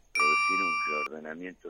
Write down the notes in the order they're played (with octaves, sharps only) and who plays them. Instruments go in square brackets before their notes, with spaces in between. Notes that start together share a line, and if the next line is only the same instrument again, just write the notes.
[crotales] D6 D7